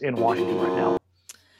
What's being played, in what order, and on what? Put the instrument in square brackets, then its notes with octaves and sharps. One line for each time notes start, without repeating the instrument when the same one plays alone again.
[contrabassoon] F#2 [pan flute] F4
[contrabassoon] F2 [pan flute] F#4
[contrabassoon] F#2 [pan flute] F4
[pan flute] E4
F4